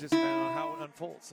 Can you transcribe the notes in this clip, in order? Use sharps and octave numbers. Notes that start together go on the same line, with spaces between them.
E4